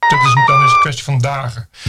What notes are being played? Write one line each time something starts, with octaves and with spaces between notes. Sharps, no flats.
A#5
B5
D#6
A#5
D6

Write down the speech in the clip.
Dat is, dan is het kwestie van dagen.